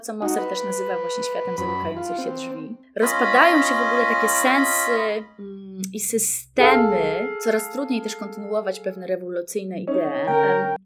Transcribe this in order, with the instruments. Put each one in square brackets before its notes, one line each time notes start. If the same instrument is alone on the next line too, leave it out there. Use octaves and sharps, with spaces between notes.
[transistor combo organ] D#4 F#4
B4
F#2 B5
F4
C4
[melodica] C#4 F4 D#5 B5
[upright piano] G#4 A4 F5
[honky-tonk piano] C#4 [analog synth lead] D#4
[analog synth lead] D3 [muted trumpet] A#4 [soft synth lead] G5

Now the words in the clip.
co Moser też nazywa właśnie światem zamykających się drzwi. Rozpadają się w ogóle takie sensy mm, i systemy, coraz trudniej też kontynuować pewne rewolucyjne idee. Um,